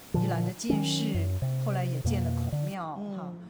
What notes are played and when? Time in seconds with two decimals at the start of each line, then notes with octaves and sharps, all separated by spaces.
0.14 A#2 D3 F3
0.70 D#3 F#3 C#4
1.14 F#2
1.42 C3
2.04 F2 B2 A#3
2.52 D3